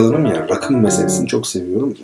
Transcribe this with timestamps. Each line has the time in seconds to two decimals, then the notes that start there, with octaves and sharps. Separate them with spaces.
0.12 B3 C#4
0.24 D4 E4
0.36 D#4 F4
0.48 D4 E4
0.61 D4 E4
0.73 E4 F#4
0.85 F#2 D3 F#3 F4 G4